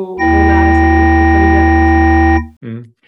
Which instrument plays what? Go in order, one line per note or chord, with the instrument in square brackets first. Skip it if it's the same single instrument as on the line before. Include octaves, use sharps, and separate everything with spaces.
[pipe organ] D#2 E4 G5 A#6